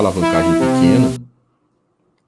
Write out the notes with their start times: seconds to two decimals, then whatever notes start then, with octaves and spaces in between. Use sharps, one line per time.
0.21 E4
0.59 C3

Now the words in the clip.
alavancagem pequena.